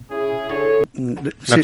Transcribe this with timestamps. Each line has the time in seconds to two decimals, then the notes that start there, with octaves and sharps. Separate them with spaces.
0.11 C#4 E4 G#4
0.49 D3 E4 C#5